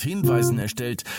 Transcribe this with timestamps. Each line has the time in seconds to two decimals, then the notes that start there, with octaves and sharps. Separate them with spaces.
0.23 C3 F4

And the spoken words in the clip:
Hinweisen erstellt,